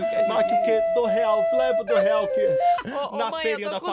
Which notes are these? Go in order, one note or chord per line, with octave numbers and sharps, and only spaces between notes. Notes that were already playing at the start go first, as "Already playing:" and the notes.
Already playing: E5
F5
E5
E5
D5
C5
F5